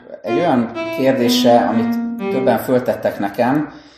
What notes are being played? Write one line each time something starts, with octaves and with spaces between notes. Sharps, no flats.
F4
E4
B3
A#3
G3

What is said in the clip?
egy olyan kérdésre, amit többen föltettek nekem,